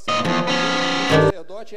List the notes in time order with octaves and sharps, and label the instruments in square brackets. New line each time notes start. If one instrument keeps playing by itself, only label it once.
[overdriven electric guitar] A#2 D#5
[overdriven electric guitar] E2 G#2 [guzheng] F3
[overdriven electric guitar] B3 C#4
[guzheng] G2 D#3 D4